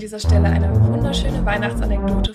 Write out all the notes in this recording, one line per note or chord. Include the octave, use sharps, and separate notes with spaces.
E2
A2
A#2
A#1
F1
A#2
A1
G3
F#1